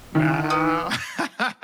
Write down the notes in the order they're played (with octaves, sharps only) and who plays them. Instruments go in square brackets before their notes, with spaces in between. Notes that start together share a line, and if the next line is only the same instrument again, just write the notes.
[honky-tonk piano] D#3 E4
[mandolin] B3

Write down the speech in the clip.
Não!